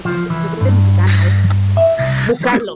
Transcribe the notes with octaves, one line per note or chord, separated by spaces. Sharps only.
F3
E3
G2
E5
C2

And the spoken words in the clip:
yo creo que es mexicano, ¿eh? Buscarlo.